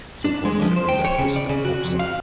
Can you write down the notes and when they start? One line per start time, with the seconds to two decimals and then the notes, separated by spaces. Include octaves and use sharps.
0.24 D4
0.45 G#3
0.62 F3
0.76 C5
0.89 G5
1.05 C#5
1.18 C#3
1.36 D5
1.49 C#3
1.65 F#4
1.85 F2
1.99 F5